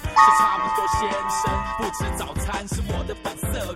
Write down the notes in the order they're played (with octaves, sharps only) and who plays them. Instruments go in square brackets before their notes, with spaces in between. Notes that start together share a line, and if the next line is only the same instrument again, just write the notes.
[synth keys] A5 B5 C#6 D#6 A#6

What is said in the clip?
这差不多先生，不吃早餐是我的本色。